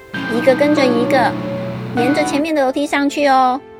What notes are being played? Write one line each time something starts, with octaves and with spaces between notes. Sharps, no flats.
B1 A2 C#4 G6
D#4
D4 F4 C#5 G#5
G#2 B2 D3 D4 D#4 F#5